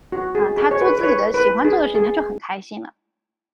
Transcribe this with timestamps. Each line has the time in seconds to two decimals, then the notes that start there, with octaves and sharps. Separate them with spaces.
0.12 F#4
0.35 G#4
0.57 G#4
0.71 C#5
0.81 B4
0.99 B4
1.03 C#5
1.34 B4
1.65 G#4
1.95 G#4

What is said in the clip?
啊，他做自己的喜欢做的事情，他就很开心了。